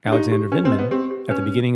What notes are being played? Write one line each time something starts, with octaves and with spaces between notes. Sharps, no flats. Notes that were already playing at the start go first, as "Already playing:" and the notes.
D4
D#4 G4
G4
C#4 B4
C4
D#5
B3
C4 G4
G4
C#4 B4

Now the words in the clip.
Alexander Vindman, at the beginning